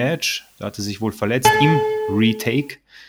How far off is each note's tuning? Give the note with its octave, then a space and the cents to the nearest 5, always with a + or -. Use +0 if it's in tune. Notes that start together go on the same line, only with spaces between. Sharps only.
A4 -35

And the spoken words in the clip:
Edge, da hat er sich wohl verletzt im Retake,